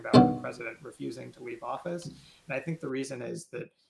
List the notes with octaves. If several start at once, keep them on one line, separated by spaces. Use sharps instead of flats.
B1 G2 B2 D#3 F#3